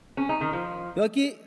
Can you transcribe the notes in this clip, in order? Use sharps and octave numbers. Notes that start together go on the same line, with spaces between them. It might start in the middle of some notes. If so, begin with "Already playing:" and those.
C#4
D#4
D#3
F3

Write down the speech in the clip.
Yoki